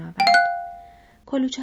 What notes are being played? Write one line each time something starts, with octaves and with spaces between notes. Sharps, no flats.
G5
F5
F#6